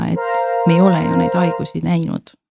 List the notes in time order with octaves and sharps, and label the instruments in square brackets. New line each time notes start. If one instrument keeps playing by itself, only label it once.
[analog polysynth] A#4 C5 F5 A#5